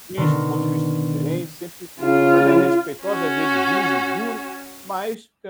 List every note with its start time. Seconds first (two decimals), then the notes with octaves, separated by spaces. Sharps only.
0.17 B2 D3 D#3 A#4
2.02 C#3 F4
3.04 C#4 F#4